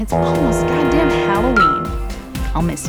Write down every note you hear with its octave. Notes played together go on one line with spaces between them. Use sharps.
E2 D#3 F4
E6 F6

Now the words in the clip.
it's almost goddamn Halloween. I'll miss